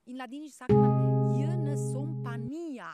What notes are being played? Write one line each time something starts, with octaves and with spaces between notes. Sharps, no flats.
C3 G#3 G#4